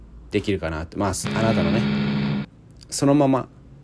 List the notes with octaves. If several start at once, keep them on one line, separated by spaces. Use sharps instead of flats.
D2 G#3